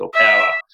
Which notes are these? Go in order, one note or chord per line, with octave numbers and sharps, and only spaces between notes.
E5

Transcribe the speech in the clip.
or power?